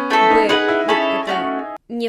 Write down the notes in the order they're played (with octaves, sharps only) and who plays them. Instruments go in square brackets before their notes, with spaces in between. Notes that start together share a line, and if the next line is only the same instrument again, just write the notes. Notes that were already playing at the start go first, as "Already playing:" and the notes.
Already playing: [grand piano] B3 C#4
[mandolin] A3 E4 A4 E5
[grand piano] D#4
[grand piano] D#4 [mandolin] G#4 B4 F#5
[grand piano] E4
[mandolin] C#4 E4 A4 C#5 [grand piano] G#4
[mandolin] A3 C#4 F#4